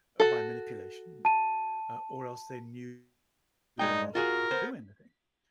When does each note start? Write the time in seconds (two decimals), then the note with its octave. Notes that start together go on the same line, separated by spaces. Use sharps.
0.20 F#4 A4
1.25 A5 D#7
3.79 G2 G#3 D#4 G5
4.15 F4 F#4 G#4 A#4
4.51 B3 C5